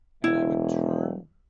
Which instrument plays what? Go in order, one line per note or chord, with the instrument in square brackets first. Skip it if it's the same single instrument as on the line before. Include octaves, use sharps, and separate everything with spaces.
[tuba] E1 [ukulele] E4